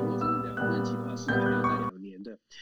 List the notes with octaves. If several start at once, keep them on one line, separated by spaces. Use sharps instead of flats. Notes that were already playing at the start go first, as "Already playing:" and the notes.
Already playing: A#2 G3 B3
E6
A#2 G3 B3 F#6
A#2 G3 B3 G6
F#6
C#6